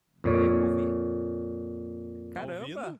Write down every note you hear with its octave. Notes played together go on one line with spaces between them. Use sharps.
F2 A#2 C#5